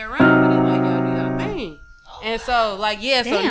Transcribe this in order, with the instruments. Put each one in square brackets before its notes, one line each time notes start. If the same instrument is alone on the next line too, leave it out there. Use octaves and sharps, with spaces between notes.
[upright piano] C3 F#3 D#4 F6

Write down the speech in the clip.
around with it, like y'all do y'all thing. And so, like, yeah, so Damn.